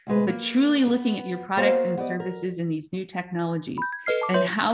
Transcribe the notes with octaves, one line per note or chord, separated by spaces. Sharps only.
D2 B2 G#3 B4
A#3
B3
A#3 B3 F#4 C5 C#5 F5
B3 G4 D5 D#5
A#4
B5 G6
G#6
A4 B4 D#5 F6 C7
A5 D6
B4 C#5 E5 C6 G6 F#7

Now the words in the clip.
but truly looking at your products and services and these new technologies and how